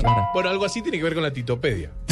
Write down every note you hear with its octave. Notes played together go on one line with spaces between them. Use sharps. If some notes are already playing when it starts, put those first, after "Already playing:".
F5 B5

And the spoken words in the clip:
Clara. Bueno, algo así tiene que ver con la titopedia.